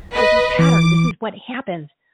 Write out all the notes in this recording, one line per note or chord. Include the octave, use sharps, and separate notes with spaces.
B4 D#5
E3 D6